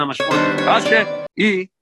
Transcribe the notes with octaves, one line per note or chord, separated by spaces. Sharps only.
C#5
D#3 G3 B3 D4 C5
C#5
D5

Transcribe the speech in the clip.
המשמעות לפי רש"א, היא